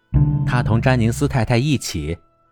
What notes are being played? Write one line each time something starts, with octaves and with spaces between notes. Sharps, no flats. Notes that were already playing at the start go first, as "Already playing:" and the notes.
C2 D3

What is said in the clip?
他同詹宁斯太太一起，